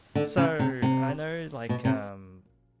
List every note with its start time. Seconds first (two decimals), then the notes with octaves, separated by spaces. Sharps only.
0.15 D3
0.37 C#3
0.59 C3
0.82 C3
1.69 B2
1.85 C3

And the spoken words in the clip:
so I know like um